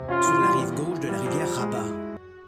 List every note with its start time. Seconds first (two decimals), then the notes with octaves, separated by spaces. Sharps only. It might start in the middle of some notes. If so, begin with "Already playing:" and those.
Already playing: C3
0.08 C#4 F4
0.26 E3
0.41 G3
0.59 E2
0.75 E3
0.91 E3
1.09 G3
1.26 F2
1.42 F2
1.59 G#3
1.76 E4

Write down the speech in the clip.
sur la rive gauche de la rivière Rabat.